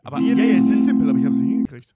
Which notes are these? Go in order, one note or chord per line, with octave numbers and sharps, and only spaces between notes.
A3 C4 E4